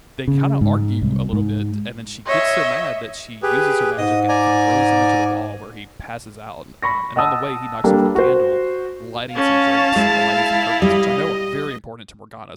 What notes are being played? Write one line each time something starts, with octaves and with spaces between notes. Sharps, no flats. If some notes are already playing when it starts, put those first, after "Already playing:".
C#3
G#2
C2
G#2
C#5 D#5 E5
G4 G#4 B4
G#2 D#5 D#6
D5 G#5 A#5
B5 C#6 A#6
D#5 F#5 A5 D#6 E6
G3 A#3 D4 G4 A4
F#4 C5
C#4 F5 A5
G#3 E4
G3 D#5